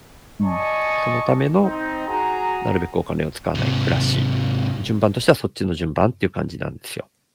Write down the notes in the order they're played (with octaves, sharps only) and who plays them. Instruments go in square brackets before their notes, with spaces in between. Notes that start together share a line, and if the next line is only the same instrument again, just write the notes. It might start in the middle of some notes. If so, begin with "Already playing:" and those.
[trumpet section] D5 D#5 G#5 A5 C#6
C4 D#4
F#4 G#4 A#5
[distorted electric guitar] G#2 C3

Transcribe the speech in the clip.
うん。そのための、なるべくお金を使わない暮らし。順番としてはそっちの順番っていう感じなんですよ。